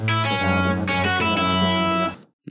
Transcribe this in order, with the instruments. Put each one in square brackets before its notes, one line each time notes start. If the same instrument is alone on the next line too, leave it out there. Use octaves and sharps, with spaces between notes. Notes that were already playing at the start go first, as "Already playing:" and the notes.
Already playing: [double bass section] A2
[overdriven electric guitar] E4
C#4
[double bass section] F#2
[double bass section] F#2 [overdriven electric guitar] C#4
[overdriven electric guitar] F#4
E4
[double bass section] F#2 [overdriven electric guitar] E4